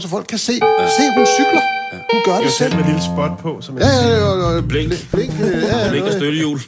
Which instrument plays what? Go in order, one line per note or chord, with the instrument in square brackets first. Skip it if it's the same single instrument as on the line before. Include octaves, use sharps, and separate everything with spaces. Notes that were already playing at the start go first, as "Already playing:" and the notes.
[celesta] A4 G#5 [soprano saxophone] G5
[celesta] G#4 B4
D7
[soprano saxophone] A#4
A#4
[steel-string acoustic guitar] F2
[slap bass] G2 C3 A#3 C4
F#2 C3 E3 C4
A#1 C3 D#3
E3
D#3
A#3
A2
A#2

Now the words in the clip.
så folk kan se, ja. se hun cykler. Ja. Hun gør det selv selv. med et lille spot på, som Ja, jeg ja, siger. ja, og, og, Blink. blink. blink øh, ja, ja, Blink og støttehjul.